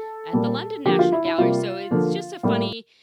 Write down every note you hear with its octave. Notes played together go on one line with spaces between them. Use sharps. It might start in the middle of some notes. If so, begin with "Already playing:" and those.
Already playing: A4
A#2 G3 A#3
D3 F3 A#3 G4
F4
E4
E4
C3 G3 A#3 F4
D3 F3 A#3
A2 G3 A#3